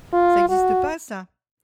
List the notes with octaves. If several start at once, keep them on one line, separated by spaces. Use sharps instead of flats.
F4
F#4